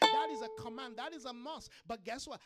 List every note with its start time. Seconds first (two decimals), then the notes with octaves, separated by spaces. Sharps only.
0.02 A4 A5